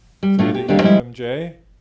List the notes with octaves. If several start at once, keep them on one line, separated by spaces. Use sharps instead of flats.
G3
A2 A3 D4 F4
G4
D#2 D3 G3 D4 G4 F5
F3 G3 G#3 E4